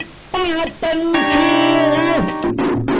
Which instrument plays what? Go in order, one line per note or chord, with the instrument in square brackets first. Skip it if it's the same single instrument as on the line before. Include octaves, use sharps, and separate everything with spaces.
[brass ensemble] C3 D4 [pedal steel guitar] D#4 G4 C#5